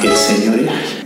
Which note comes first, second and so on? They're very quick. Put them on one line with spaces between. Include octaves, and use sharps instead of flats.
E5 G#4 C#5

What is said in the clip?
el señoriaje,